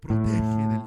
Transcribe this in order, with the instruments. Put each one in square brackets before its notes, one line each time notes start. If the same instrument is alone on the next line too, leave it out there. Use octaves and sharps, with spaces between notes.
[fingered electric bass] A2